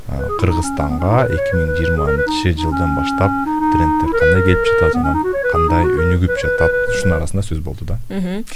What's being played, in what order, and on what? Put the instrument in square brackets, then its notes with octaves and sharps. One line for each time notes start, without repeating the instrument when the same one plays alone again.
[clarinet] B4
G#4
E4
D#4
C#4
C#4
B3
C#4
D#4
B4
B4
C#5
B4
B4
B4
G#4
A#4
B4
D#4
D#4
C#4
D#4
D#4
E4
A#4
B4
A#4
A#4
B3
C#4
D#4
F#4
C#5
B4
G#4
D#4
F#4
A#4
B4
C#5
B4
B4
B4
B4
B4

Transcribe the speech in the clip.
кыргызстанга эки миң жыйырманчы жылдан баштап тренддер кандай келип жатат анан кандай өнүгүп жатат? Ушунун арасында сөз болду да.